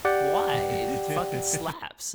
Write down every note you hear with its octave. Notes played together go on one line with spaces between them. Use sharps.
G4 D5 F#5 G5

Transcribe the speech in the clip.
why? It fucking slaps.